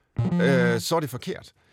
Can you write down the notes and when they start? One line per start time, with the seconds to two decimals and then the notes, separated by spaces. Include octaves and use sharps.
0.18 A#2
0.25 F#3
0.31 F3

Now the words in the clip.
øh, så er det forkert.